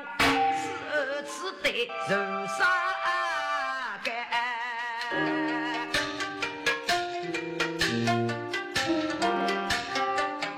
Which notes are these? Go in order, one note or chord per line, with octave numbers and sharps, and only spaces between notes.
A#5
C5
G5
D#4
A#4
D#6
A4
D#4
C6
E5 G5 D6
D#3 D#4 G4 C#5 G#6 F#7
E3
A#2
D#4 E4
G3 F4 A#4
C#4 F5
G4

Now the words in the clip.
此次得受伤干。